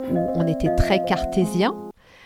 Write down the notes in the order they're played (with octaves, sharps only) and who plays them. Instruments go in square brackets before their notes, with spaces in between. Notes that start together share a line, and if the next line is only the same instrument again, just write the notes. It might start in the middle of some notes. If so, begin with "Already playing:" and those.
Already playing: [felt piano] C4
[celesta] D#5 F5
[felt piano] C4
[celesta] D5 E5
[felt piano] F3 [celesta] D#5 F5
[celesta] E5
D#5 F5
[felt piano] C4
[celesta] E5 F#5
[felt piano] G#3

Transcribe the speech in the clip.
où on était très cartésien.